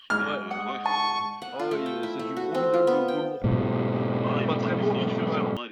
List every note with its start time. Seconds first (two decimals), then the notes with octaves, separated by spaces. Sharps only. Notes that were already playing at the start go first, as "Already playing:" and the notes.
0.10 G#2 F6
0.50 F#5 D#6 F#6
0.86 A5 C#6
1.42 F#5
1.60 F4
1.71 A3
1.86 G5
2.03 E4
2.19 A3
2.37 F#4
2.55 C4
2.74 F4
2.87 B3
3.08 G5
3.44 G#2 B2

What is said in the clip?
Il est, ouais. Euh, ouais. Ah, c'est du gros middle de gros lourd, quoi. Ah, il est pas très beau, mais il, fait mal. mal.